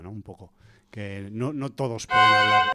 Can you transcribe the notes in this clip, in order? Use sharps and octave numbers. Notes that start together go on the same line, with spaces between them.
C5 F#5